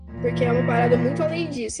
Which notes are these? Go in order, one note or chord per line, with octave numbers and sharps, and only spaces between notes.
A#2 E3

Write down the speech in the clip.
Porque é uma parada muito além disso.